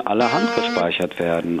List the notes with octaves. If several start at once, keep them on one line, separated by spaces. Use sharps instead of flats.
A#3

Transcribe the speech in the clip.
allerhand gespeichert werden.